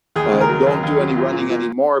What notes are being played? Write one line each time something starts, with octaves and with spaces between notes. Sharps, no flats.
D#2 G#4
C#3
A#4
F#3
D#2
D#2
F#3
A#2
A#2
A#2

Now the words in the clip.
uh, don't do any running anymore.